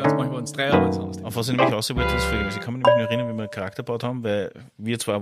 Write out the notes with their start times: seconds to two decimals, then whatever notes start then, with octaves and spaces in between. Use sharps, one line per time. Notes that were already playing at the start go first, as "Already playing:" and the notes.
0.04 D3 A3 C#4 D#4
0.72 F#2 D#3 A3 A#3 B4
1.59 E4 G4 G#4 C5 D5
1.97 C#2 C#3 F3 G3 B4 F5
2.85 D5 B5